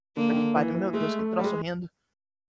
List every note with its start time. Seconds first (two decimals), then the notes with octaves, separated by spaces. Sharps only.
0.17 D3 A#3
0.31 D#3
0.36 D3
0.56 E3
0.74 E3
0.94 G#3 A3
1.19 A3
1.39 G3
1.44 G#3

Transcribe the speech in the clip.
Puta que pariu, meu Deus, que troço horrendo.